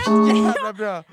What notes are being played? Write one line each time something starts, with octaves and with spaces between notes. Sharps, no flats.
A3 D4 G#4 A5 C#6